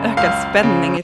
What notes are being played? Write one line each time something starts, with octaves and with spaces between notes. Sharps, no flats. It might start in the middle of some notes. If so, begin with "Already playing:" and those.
Already playing: F#2 C#3
C#2 F5
C#3